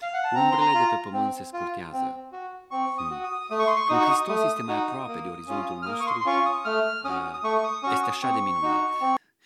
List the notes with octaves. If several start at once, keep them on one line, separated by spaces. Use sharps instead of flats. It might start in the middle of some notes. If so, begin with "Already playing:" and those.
F5
F#5
A5
C4 A#5
C6
A#5
F4
C4
F4
C4
F#4
C4 C#6
D#6
F#4
D#6
A3 D#6
C#6
C6
C#6
D#4 F#4 D#6
C#6
D#6
A3 D#6
D#4 F#4
A#3
C#4 F4
F6
A#3 D#6
C#6
C6
C6
C#4 F4 C#6
D#6
A3 F6
C#4 F#4 D#6
D#6
A3 C#6
C#6
D#6
C#4 F#4 C#6
D#6
C4 C#6
D#4 F#4
C4